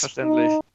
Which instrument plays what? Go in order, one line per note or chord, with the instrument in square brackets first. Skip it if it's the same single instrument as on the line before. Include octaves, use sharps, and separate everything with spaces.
[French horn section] D#4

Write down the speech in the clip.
Verständlich.